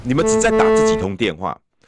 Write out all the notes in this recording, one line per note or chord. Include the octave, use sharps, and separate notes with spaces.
A3
A3